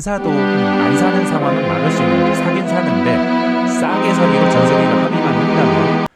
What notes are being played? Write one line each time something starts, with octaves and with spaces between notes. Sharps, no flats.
G3 B3 D4 G4
E3 G#3 C4 F4
F#3 B3 E4
F3 G#3 C4 D#4 G4
E3 G#3 B3 D#4 G4